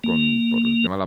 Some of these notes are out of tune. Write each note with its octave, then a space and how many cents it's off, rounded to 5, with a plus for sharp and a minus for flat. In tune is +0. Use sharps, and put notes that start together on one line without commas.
A#3 -10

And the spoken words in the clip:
con, por el tema de la